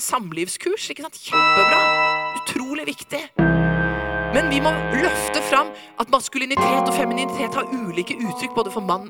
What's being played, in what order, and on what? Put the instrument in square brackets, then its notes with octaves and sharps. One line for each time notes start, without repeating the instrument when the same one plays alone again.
[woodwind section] D#3 B5 [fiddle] E6
[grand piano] C2 [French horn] G#2 [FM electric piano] E3 [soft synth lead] G6
[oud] F#3 C4 G#4 [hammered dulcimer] A3 A#3 [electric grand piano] C6
[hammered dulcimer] B3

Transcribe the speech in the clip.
samlivskurs. ikke sant? Kjempebra. Utrolig viktig. Men vi må løfte fram at maskulinitet og femininitet har ulike uttrykk både for mann